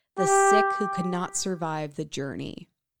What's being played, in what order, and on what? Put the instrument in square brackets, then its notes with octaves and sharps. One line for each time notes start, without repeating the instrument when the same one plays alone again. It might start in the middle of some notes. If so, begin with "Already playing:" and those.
[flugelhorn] G4